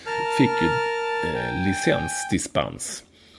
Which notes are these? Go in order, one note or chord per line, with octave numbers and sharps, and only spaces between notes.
A#4 A5 F6
G5 G#5